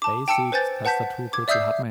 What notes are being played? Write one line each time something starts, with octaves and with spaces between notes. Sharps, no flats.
A5 D6
G5 A5 E6 C#7 D7
B4 C5 G#5 G6 A6
B4 F#5 A5 G6 B6
D6 G#6
D5 E5 D#6 E6 G6 C7